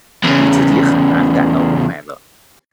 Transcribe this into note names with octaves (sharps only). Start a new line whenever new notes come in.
E2 C#3